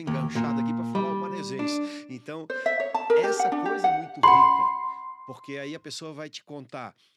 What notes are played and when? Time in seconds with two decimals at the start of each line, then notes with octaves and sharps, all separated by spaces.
0.07 D#2
0.35 A#2
0.95 G3
1.59 D4
2.50 C5
2.66 E5
2.80 C#5
2.94 A5
3.10 A#4
3.23 G4
3.39 F#5
3.52 D4
3.65 G4
3.84 F#5
4.23 F#5 B5 C6